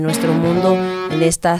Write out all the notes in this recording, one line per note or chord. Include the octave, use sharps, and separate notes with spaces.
A#3 C#4
D2 A4
F#4 C#5
F4